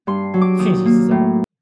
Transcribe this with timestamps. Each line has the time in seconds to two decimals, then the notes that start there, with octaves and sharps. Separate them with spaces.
0.07 G2 C6
0.34 F#3
0.41 D6
0.59 D#2 D#6
0.86 A#3
1.11 A2